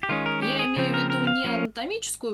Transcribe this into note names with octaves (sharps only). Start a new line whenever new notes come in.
G4
D#3 G#3 C#4 F4
A#4
G4
G#4
C#3 F3 C4
A#4
A#4
F5
F3 A#3 C#4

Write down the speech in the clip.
Я имею в виду не анатомическую